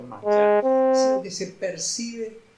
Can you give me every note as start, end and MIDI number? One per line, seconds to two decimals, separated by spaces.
0.25 0.60 56
0.63 1.17 60